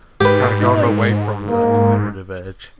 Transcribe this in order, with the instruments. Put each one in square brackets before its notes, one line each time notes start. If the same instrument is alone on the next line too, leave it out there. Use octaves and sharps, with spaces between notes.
[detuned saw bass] G#2 [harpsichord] G4 B4
[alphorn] A#3